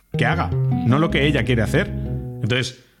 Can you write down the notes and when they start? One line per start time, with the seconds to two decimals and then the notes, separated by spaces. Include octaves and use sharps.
0.14 D#3
0.32 F2
0.52 C3
0.72 B3
0.90 G#3
1.10 C2
1.30 B2
1.48 C2
1.68 G#3
1.87 C2
2.06 B2